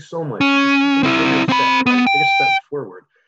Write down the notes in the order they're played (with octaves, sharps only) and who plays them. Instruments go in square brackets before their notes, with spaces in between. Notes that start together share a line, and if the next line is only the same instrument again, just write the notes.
[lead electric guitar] C#4
C4 E4
C4 B5
B3
G5